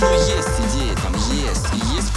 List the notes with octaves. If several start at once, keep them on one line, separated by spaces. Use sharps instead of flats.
A4 C5